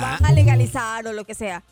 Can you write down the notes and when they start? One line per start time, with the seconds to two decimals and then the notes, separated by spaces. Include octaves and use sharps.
0.20 E2
0.28 C#3
0.36 G2
0.44 A#2